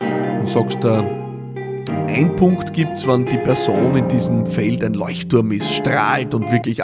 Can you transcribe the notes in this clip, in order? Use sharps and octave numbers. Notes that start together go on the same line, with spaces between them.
C2 A#2 G3 A#3 D#4 G4
F4
F4
G4
F4 G#4
G4
G2 D#3 A#3 D#4 G4
G4
F4
F4
G4
F4 G#4
F4 G#4
F2 D3 G3 C4 D#4
D2 D3 G#3 F4 G#4
F4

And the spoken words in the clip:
und sagst, äh, ein Punkt gibt's, wenn die Person in diesem Feld ein Leuchtturm ist, strahlt und wirklich